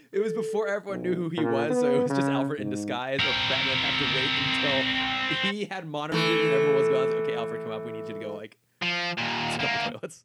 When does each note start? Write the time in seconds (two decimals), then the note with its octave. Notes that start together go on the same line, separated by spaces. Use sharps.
0.13 A4
0.90 B1
1.37 A#2
1.70 B3
2.09 C#3
2.58 G#2
3.20 C4 A#4
6.12 E3 A3
8.83 F3
9.18 D#2 A#2
9.59 D2 A#3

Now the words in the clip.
it was before everyone knew who he was, so it was just Alfred in disguise, or Batman have to wait until he had monitor duty and everyone was gone. It's like, okay, Alfred, come up. We need you to go like scrub the toilets.